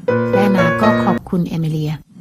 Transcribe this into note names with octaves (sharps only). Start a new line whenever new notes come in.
A#2 B4
A#2 B4
A#2 C#5
A#2 D#5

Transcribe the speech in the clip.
และแอนนาก็ขอบคุณเอมิเลีย